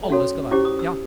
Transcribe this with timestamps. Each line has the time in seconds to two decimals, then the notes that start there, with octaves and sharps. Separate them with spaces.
0.10 C#4 F#4 A4 C#5
0.51 C#4 E4 G4 C5 D6
0.65 D#6
0.79 E6